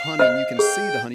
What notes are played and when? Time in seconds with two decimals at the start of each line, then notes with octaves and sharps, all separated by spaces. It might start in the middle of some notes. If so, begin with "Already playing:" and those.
Already playing: F5
0.19 C5 D#5
0.59 G#4 G5